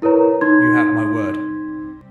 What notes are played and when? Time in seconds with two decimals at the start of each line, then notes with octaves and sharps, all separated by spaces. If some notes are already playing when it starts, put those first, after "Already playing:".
0.02 E4 A#4 B4 C#5 A#5
0.41 D#4 C6 G#6